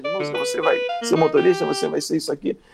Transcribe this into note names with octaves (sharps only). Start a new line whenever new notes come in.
D5
D3
B4
B4
F5
A#3
D#4
G4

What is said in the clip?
de música, você vai ser motorista, você vai ser isso aqui.